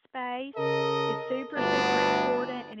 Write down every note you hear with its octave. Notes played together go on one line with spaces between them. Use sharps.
C#3 A4 A#4 D#5
G1 D2 B3 D4